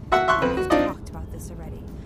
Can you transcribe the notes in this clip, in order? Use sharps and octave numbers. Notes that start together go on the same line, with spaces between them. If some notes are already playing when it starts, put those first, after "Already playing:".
F#4 E5 F#5 E6
E5 C6 C#6 F#6
F2 C4 B4
F#4
C4 D4 D#4 F4 D5 D#5